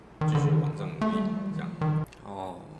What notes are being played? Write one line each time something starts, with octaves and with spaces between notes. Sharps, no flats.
D#3
D3
D#3
A3
G3
F3
G3
D#3
F3
D#3